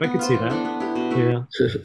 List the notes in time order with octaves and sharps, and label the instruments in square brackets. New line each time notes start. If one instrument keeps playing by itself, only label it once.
[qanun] B3
F4 C5
E3
B3 D4 A4
B3
E4 G4
B2
A3 E4 B4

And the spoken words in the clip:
I could see that. Yeah.